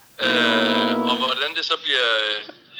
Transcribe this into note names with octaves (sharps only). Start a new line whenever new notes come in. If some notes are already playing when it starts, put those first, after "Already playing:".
B1 A#3 B3 E4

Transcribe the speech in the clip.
Øh, og hvordan det så bliver...